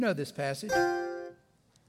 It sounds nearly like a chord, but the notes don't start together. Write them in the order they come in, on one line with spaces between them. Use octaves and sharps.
C5 G4 F4